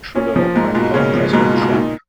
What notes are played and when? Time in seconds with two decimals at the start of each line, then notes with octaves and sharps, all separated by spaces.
0.15 A#2 C#4
0.36 F3
0.55 G#2 A#3
0.75 G#2 B2 F4
0.94 A#2 C#3 C#4
1.14 F3
1.33 G#2 B2 A#3
1.53 F4
1.61 B2
1.72 A#2 D#4